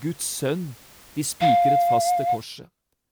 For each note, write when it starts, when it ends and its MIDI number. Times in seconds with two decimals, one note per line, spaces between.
1.41 2.33 77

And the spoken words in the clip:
Guds sønn de spikret fast til korset.